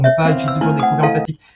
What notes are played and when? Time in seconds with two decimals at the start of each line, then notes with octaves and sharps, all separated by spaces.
0.04 C#5 E5
0.24 E2 C4 F5
0.48 E6
0.61 A3 E4 G#5 F6
0.80 F#5 D#6
1.03 E4 A4 D#5 F5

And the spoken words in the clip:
ne pas utiliser toujours des couverts en plastique.